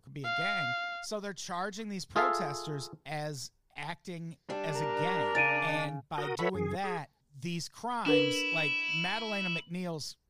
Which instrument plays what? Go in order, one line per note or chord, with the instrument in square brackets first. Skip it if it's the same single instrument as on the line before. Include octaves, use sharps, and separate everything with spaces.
[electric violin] F5
[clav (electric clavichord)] F4 G#4 A4 E5 F5
[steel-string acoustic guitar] G3 [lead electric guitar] D4
[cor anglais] A#4
[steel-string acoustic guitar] C#3 [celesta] A6 D7 D#7
[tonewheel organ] F#4 A#4 D#6
A4 B4 C#5 E5 F#5 B5
F#2 G#4
G#4
[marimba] D4 A#4 B4 [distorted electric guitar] E4